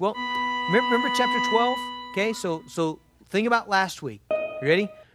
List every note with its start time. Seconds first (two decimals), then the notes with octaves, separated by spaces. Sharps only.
0.13 B3 B5
4.31 D#5